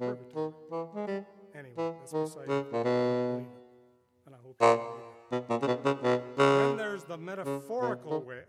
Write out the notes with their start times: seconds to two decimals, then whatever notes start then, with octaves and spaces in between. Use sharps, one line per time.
0.01 B2
0.36 D#3
0.71 E3
0.95 G#3
1.07 G3
1.77 E3
2.14 D#3
2.49 C#3
2.73 A#2
2.84 B2
4.62 A#2
5.32 B2
5.50 A#2
5.62 C#3
5.67 B2
5.85 C#3
6.03 B2
6.38 C#3
7.45 C#3
7.81 B2
8.11 D#3